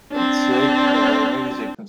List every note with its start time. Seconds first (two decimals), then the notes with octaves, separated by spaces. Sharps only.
0.12 C4 D4